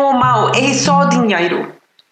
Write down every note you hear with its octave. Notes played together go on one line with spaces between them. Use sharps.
C3
G#3
F3